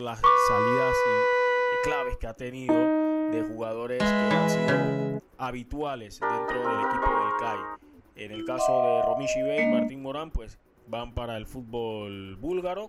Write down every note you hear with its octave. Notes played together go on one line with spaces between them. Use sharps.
B4 C#6 D6
D#4
G#3 B4 E5
E3
C#3
D4 G4 A#4 B5
D#4 A#5 D#6
C4 A#4
G4 A#4 G5
G#3 D#4 C5 C#6
E4
D#5 E5 F#5 C6 D6
D#5
G#3 A#3 D4 D#5